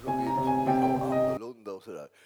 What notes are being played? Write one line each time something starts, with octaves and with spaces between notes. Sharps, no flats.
C3 G#5
A#5
C3
G#5
C3 G5
G5
C3
D#5